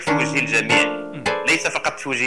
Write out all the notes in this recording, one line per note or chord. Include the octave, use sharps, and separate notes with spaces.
D#3 C#4 D4
F3 A3 A#3 D4 F4
G#4 A4 B4 C5 D5 G#5